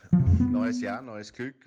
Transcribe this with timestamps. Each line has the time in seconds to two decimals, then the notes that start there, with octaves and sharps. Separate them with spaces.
0.13 F3
0.20 C3
0.26 F2
0.33 G#3
0.40 B3